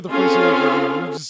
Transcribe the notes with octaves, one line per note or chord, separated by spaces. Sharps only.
C4 C#4 F4 G#4 A4 F5